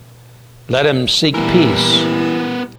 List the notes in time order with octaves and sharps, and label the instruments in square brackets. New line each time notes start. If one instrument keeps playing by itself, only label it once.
[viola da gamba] A#2 G3 E4 [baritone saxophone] E3 [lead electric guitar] B3 A#4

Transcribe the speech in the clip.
Let him seek peace